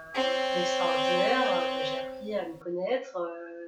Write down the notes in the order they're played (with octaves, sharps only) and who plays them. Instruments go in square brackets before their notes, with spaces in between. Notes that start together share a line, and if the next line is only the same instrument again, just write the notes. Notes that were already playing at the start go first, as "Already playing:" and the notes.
[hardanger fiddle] C4 C#5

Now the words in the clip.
extraordinaire, bah, j'ai appris à me connaître,